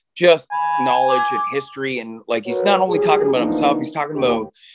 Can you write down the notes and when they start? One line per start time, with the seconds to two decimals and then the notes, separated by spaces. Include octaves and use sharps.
0.52 G#5 B5
1.08 D6
2.46 F#4 A#4 B4 C#5
2.89 A2 F#3 G3 G4 G#4
3.35 E3 F3 A#3 B3 D4 D#4
4.15 D#2 G4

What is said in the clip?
just knowledge and history and like he's not only talking about himself he's talking about